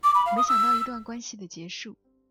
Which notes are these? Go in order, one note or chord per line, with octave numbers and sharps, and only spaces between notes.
D6
B5
F5
D#6
E6